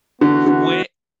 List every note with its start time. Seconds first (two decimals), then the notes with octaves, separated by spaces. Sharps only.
0.21 D3 E3 B3 F#4
0.47 D3